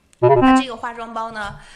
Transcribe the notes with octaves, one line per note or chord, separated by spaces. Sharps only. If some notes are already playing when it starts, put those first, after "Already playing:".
B2
C#3
B2
C4